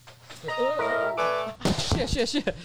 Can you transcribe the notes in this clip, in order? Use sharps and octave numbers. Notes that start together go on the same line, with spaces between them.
D#5 A#5
A2 A#4 E5
A3 B4 D5 G#5 D6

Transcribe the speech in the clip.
对，呃呃呃，谢谢谢，